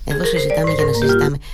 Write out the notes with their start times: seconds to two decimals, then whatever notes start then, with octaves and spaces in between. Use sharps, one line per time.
0.11 G#4
0.24 A#4
0.36 C5
0.50 G3 D5
0.64 G#2 C5
0.79 G#2 A#4
0.95 A#3
1.02 G4
1.09 G3 F4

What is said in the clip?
Εδώ συζητάμε για να συζητάμε.